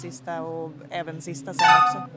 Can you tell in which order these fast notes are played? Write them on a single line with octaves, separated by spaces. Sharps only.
A5 F#5 D#6